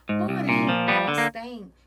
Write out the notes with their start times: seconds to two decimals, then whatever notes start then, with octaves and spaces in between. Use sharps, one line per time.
0.09 G#2
0.29 C2
0.49 A#2
0.69 F3
0.88 G3 B3
1.08 D3
1.18 A#3